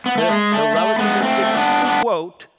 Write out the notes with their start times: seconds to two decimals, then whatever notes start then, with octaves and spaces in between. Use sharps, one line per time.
0.06 B3
0.18 A3
0.29 G#3
0.52 A3
0.76 A3
0.99 G#3 B3
1.23 A3 C4
1.45 C4
1.54 B3 D4
1.85 B3 D4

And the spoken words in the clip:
the, the relativistic quote,